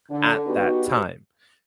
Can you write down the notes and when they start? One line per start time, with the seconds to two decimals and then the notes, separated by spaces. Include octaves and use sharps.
0.11 D3
0.47 B3 D#4 F#4 G4